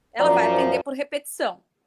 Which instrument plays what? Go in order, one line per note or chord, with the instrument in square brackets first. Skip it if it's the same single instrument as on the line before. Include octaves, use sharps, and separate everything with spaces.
[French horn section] F#2 F3 [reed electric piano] D5 A#5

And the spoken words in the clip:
Ela vai aprender por repetição,